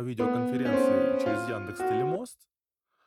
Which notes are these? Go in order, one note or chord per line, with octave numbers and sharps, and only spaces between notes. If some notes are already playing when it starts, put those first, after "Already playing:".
B3
C#4
C4
F4
F#4